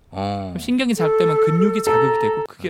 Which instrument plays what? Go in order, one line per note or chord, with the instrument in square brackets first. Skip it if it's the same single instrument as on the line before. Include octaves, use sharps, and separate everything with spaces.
[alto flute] A4
[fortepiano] A4 [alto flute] A#5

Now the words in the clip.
어. 신경이 자극되면 근육이 자극이 되고 그게 네.